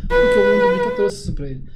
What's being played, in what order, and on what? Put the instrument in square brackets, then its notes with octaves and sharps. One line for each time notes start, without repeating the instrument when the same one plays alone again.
[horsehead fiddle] B4